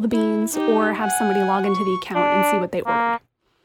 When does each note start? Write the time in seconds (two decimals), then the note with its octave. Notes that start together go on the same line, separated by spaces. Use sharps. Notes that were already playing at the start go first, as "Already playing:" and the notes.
0.12 E4
0.53 D#4 G4
1.02 F#5 G#5
1.66 C#6
2.15 D4
2.86 A#3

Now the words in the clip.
the beans or have somebody log into the account and see what they ordered.